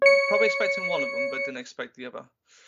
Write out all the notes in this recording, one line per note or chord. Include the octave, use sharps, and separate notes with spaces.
C#5 C#7